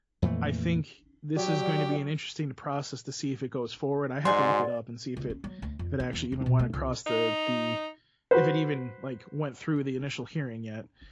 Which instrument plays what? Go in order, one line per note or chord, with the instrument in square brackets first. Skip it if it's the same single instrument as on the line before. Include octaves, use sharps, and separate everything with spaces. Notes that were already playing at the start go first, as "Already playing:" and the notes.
[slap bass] F2 A#2 E3 A3
[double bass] F#3 [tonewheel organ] F#4 D5 [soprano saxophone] G4
[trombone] G#2 [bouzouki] F#4 G#5 [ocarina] D5 [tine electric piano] C6
[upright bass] C#2
C#4
F#3
D2
F2
D#3
E2
D#2
B2
A3
C#2
[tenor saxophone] D#4
[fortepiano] F#4 B4 C5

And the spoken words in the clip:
I think this is going to be an interesting process to see if it goes forward. I have to look it up and see if it if it actually even went across the the if it even like went through the initial hearing yet.